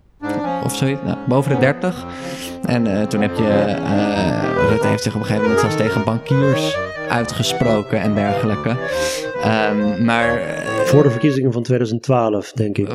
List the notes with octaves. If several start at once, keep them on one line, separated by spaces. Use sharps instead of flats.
G#2 D4
F3 C#4
G#2
F3
G#2
F3
G#2 B3
F3
F2 C4
C#3 F3
F2
C#3 F3
F2
C#3 F3
B3
F2 C4
D4
C#3 F3 C4
C#4
E2 C#4
C3 D#3 D4
E2 D#4
D4
C3 D#3
G4
E2 B4
A#4
C3 D#3 B4
E2
C3 D#3
F#2 A#4
G#4
D#3 A4
F#2 A#4
D#3
F#2 B4
C5
D#3 C#5
C#5
F#2 D5
D#5
D#3 D5
C#5
D2 D5
D#5
C3 E3 E5
F#5
D2 E5
C3 E3
D2 D#5
E5
C3 E3 F5
D#5
D2 D5
C3
E3
C#5
D#2 C5
D#3
C5
D#2 B4
D#3 B4
D#2 C5
D#3
D#2 C#5
D#3
A2 C#5
C5
F3 C#5
A2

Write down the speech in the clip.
of zoiets, nou, boven de 30. En uh, toen heb je, uh, Rutte heeft zich op een gegeven moment zelfs tegen bankiers uitgesproken en dergelijke. Um, maar, uh, voor de verkiezingen van 2012, denk ik.